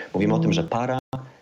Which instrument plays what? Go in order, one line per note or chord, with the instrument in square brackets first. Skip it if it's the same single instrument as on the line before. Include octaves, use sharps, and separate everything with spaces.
[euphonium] E3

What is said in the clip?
Mówimy o tym, że para